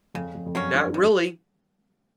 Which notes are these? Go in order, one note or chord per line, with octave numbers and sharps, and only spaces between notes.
F2 C#3
F2
F2
F#2 F#3 A#3 C#4
G2
C3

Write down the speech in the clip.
Not really